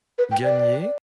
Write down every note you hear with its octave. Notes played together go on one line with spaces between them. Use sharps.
B4
G5
D5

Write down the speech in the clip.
gagné.